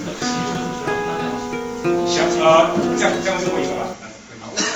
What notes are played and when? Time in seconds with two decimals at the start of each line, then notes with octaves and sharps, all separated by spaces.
0.22 B3
0.55 B3
0.87 G#4
1.19 B3
1.53 A#4
1.84 F3
2.17 A#3
2.49 F3
2.82 B3
3.14 C#5
3.46 F#3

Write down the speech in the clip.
行，呃，再再问最后一个吧。